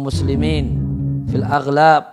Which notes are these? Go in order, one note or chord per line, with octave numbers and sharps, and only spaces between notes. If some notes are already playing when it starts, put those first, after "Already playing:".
C2 F#2 E3
B1 E2 A#3 D4
C#2
C#3 G3
C#3
A2 C3 E3 G3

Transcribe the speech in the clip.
muslimin fil aglab